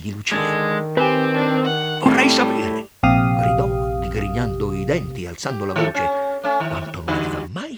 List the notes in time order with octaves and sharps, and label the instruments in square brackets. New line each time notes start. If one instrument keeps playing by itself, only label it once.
[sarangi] D3 [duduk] D#3 [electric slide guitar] G#3
[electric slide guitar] C4 [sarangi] G4 [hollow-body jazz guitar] B4 G#5
[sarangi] D4
F#5
[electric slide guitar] A2 [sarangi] G3 [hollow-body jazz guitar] C4
[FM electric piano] A#1 C3 G4 F5 D#6
[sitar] G4
D#3 A4
C#4
A3 C#4
D#3
D3 G3 F#4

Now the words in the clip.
di Lucia. Vorrei sapere, gridò, digrignando i denti e alzando la voce, quanto non aveva mai